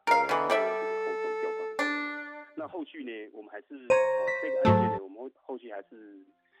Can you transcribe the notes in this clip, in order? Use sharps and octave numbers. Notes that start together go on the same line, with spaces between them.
C#2 A#4 F5
B2 D3 E3
G3 A4 D5 E5
D4
C5 C#5 A#5 D#7
A#6 B6
G#2 F#3 A3 A4 A5